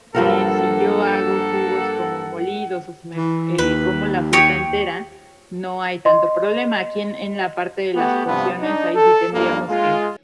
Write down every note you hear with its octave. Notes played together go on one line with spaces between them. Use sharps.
G2 F3 A#3 A4 A#4 F#5
E3
D#2 B4
G4 C#5 D#6
D#5 C6
A3 B3 F#4 G4
G2 C3 F3 B3
D4 D#4
A4
B1 G2 A#3
G#3 F4